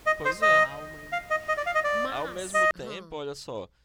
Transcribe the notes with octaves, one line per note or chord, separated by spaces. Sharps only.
D#5
C5
D#5
F5
D#5
D#5
D5
F5
D#5
D5
D#5